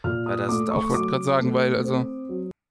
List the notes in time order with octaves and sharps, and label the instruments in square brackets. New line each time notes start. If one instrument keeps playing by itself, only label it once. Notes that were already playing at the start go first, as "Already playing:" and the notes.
[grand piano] A#2 F6
D#6
A3 D6
C#6
F#3 D6
A3
C4
F#3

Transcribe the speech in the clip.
Weil da sind auch Ich wollte gerade sagen, weil also